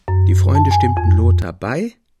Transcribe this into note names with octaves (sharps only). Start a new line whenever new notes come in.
F#2
A5
G#5
F2